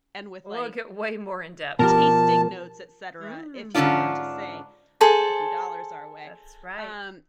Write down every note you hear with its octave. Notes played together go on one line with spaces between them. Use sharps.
B2 F3 G4 A#4 A5
G#2 D3 D#3 C#4 D4 F4
G#4 A4 C5 A5